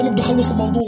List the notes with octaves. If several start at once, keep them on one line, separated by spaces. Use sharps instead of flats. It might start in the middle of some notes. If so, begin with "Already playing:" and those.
Already playing: B2 G#3 C4 F#5
E2
C4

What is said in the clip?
إنه بده يخلص الموضوع